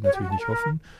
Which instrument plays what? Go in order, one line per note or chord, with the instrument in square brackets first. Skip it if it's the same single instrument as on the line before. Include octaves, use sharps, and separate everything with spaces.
[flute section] C#5
G4
F#4
A5
A#4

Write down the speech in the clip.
natürlich nicht hoffen,